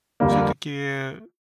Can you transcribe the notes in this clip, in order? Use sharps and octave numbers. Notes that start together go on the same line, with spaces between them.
F2 D3 G3 A#3